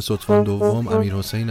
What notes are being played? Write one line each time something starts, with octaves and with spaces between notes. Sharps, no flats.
G#3
G#3
A3